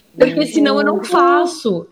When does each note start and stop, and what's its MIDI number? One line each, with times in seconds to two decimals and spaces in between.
0.16 0.45 52
0.53 0.95 56
1.11 1.47 65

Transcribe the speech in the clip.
Porque senão eu não faço.